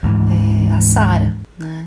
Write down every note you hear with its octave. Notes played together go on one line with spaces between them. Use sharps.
D2 G#2 E3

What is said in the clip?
é, a Sara, né?